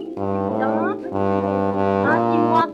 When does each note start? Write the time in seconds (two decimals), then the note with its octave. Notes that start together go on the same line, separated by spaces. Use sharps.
0.17 G2
0.49 A2
1.12 G2
1.43 G2
1.74 G2
2.05 A#2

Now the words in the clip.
il suffit d'un peu de culot. Ainsi moi